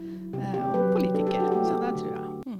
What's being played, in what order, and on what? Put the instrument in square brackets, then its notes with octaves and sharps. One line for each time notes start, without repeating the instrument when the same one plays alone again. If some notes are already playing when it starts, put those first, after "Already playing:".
Already playing: [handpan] F#3 E4
C3 G4
G4
F#3 B4
D4 A4
G4
F#4
A3 G4
D3